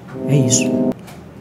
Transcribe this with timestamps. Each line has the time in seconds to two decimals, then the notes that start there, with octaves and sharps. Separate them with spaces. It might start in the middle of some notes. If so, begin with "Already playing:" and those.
0.13 F#2 C3 D#3 G#3 B3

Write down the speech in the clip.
É isso.